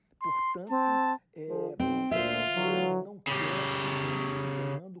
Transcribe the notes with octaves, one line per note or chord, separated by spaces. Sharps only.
C6
C4 A5
F3 G#3
B1 C4
D2 A#2 F4 C5 E5
D3 E3 F#3
C#3 G4